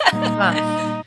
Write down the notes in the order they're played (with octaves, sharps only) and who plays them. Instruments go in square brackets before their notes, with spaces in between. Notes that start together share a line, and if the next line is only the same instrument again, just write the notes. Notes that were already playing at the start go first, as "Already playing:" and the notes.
[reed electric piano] A#2 G3 A#3 [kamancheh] D#4
[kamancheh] D#4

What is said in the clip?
Va.